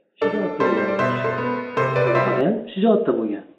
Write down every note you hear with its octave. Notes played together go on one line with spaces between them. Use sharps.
D4 A4
G3 A4 C5
C5
D5
B2 C5 E5
A4 C5
B3
C3 A4 C5
B4 D5
D5
G3 C5 E5